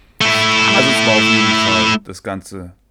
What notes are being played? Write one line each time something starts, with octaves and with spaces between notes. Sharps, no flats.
A3 E4